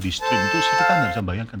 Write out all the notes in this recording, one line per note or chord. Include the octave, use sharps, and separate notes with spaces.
A4 C5 A5
F5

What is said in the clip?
di stream itu kita tidak bisa bayangkan.